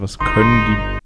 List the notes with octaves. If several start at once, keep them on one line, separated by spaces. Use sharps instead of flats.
G1 D#4 C6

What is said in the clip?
Was können die